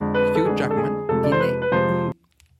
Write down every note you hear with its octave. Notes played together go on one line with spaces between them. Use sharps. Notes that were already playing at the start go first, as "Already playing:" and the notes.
Already playing: F2 D3 G#3
B4
A4
F2 D3 G#3 G#4
A4
G#4
F2 C3 F3 G#3 A4
D5
C5
B4
B4
F2 C3 F3 G#3 C5